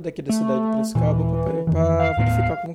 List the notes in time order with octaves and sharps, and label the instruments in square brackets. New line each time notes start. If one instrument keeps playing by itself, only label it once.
[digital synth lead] A3
[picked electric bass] D#1 A#2 [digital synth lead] E3
[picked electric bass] F2 D#3 E3
[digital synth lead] F5
[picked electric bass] D#1 A2 B3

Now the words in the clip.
daqui da cidade de Piracicaba para verificar como